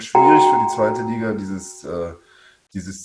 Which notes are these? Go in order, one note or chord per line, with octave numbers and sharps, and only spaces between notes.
F#4 G5 A#5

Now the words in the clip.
schwierig für die zweite Liga, dieses, äh, dieses